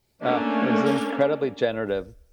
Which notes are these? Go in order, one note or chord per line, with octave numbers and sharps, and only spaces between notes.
A3 A#3 C#4 D4